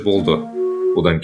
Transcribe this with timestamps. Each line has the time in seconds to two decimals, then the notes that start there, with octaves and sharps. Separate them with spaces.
0.15 A#3
0.53 F#4